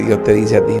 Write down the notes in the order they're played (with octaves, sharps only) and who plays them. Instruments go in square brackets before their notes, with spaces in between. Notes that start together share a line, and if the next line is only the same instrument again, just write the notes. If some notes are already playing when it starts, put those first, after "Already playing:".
Already playing: [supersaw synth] A#2 F3 G#3 C4
[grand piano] G#4
A4
A#4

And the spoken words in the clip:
Dios te dice a ti,